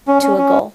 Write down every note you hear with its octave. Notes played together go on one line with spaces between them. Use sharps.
C#4
C#4
C#4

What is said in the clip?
to a goal.